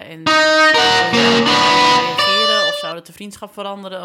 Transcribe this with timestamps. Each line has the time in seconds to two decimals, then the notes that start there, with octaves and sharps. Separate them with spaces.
0.27 D#4
0.74 A#4 F#5
1.13 A#3 C#4
1.46 B3 D4
2.19 D5